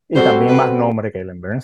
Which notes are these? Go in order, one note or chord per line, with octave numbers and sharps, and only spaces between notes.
G3 C4 F#4 A4 C5
B4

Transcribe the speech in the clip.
Y también más nombre que Ellen